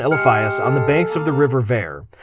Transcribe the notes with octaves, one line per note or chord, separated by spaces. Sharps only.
G#3 G4 G#4 F6 C#7
A4
A#3 F5